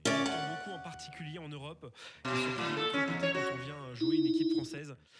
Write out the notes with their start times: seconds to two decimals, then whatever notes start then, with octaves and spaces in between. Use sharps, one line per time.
0.05 C#4 D5
0.26 F#5
2.25 B2
2.58 A2
2.77 A4
2.94 C#4
3.08 E2
3.23 C#5
3.34 F#4
4.00 D#4 E4